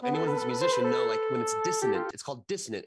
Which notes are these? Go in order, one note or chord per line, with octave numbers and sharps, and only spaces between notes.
B3
A4
B4
A4
B4
C5
B4
A4
G4
F4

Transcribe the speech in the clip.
Anyone who's a musician know like when it's dissonant, it's called dissonant.